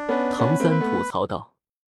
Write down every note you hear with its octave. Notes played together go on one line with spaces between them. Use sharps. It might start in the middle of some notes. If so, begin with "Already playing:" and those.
Already playing: D4
B3 C#4 B4
B3 C#4 B4
A#3 C4
B4
A3 B3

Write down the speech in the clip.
唐三吐槽道